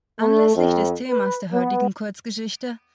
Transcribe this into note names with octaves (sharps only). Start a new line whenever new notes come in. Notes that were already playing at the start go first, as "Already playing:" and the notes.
A3
F2
B4
B3